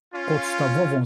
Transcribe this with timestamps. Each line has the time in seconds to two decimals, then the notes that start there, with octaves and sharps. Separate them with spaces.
0.14 C#4 F4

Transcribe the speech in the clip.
podstawową